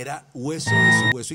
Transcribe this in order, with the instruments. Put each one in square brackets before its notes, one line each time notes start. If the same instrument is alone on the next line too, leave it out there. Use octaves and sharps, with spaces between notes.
[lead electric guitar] A2 [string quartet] E3 A#6 [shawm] A#5